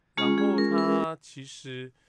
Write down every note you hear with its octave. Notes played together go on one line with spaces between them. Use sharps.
G#3 C#4 F4 G#4
G#4
A#4
A#4